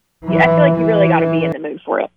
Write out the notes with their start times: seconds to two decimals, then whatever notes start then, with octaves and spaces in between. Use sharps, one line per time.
0.25 E3
0.74 E3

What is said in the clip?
Yeah, I feel like you really got to be in the mood for it.